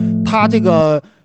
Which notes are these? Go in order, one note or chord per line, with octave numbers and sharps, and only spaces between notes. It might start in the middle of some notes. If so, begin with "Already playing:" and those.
Already playing: A2 F3 A3
A2 F3 A3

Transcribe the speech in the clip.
他这个